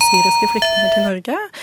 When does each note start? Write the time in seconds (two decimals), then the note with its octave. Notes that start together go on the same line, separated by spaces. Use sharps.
0.01 A#5
0.14 A#5
0.62 E5